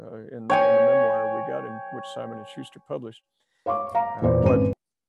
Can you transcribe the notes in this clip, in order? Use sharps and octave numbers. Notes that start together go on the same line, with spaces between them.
C#5 G5 G#5
C#5 F5 C#6 D6
F5 A#5
E2 A#2 C5 D5
G#1 G#3 C4 C#4 B4 D#7